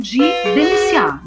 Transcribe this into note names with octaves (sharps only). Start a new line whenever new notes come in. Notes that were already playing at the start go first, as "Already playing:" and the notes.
F4 B4
G#4
F#4
G#4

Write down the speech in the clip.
de denunciar,